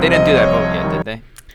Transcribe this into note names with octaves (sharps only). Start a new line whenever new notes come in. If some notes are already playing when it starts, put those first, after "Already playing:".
Already playing: C2 C3 F3
D#5
C#5
D#3 G3